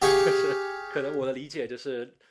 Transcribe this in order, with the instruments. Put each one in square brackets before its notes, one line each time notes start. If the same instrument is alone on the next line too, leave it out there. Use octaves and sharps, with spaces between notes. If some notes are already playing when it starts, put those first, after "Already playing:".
[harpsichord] G4 G#4 F5 C#6